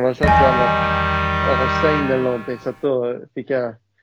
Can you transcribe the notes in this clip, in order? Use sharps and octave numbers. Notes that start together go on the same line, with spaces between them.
E2 D#3 G3 D#5 G#5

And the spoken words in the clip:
Men sen tror jag han vart avstängd eller någonting så att då fick jag